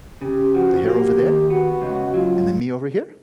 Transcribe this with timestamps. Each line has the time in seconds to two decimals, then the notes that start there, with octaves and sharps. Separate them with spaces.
0.21 C#3 G4
0.54 F3 F#4
0.86 A#3 G4
1.18 D#3
1.49 B3 F#4
1.82 C#2
2.14 F#3 F4